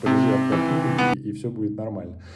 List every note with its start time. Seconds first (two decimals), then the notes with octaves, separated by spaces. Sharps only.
0.06 C3
0.52 E3
0.98 B3